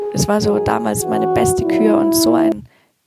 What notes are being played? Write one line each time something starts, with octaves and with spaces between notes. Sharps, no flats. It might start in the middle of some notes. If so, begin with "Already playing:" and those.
Already playing: G#4
G#2 D#3 F#3 G#4
F#2 E3 F#4
A#2 F#3 E4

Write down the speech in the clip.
Es war so damals meine beste Kür und so ein